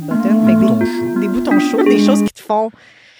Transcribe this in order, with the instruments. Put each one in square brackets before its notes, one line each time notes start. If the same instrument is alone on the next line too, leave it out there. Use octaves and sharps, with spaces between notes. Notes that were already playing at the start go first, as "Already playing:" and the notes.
Already playing: [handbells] D4
[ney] A3 [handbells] B3
[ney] A#3
A3
[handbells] B3
F4
B3
D4
[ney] G#3 [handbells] G#4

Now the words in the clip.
buttons. Des Fait que des, boutons chauds. des boutons chauds, des choses qui te font qui